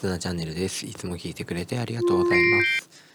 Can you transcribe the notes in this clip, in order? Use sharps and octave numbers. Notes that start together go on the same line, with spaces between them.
F4
A#6 C7 D7
D7
G6 G7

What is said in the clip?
ルナチャンネルです。いつも聞いてくれてありがとうございます。